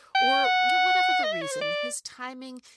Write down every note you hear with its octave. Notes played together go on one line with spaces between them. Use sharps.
G5
F#5
D#5
E5
C#5
C5
D5